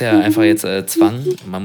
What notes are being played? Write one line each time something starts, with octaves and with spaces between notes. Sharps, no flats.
E4
D#4
D#4
E4
E4
F#4